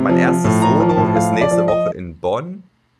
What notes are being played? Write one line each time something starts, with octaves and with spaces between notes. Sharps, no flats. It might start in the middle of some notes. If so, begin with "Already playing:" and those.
Already playing: C3
F3
F3
A2
F3 A#5
F3
A5
A2
F3 F5
F3
D5
F3
F3 D#5